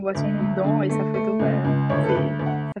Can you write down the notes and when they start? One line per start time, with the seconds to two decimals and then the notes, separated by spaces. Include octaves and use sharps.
0.15 D2
0.39 F#3
0.64 D3
0.89 A3
1.14 A3
1.39 C#2
1.65 C#2
1.90 D2 C#5
2.04 A4
2.09 B4
2.15 D2
2.39 D2
2.46 F#5